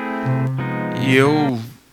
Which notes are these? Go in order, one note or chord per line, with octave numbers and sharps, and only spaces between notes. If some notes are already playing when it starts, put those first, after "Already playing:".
Already playing: A3 C4 E4 G#4
C3
F3 G#3 B3 D#4
B2
G3 A#3 D4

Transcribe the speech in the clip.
E eu